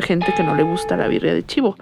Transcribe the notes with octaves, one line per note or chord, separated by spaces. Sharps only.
A4 G#5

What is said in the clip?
gente que no le gusta la birria de chivo.